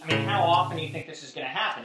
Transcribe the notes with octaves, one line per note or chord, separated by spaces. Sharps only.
A2 C#3 D#5